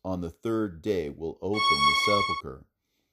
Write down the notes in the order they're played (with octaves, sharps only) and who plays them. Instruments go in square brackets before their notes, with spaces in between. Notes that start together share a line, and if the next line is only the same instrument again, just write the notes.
[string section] C#6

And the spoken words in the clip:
on the third day will open the sepulchre.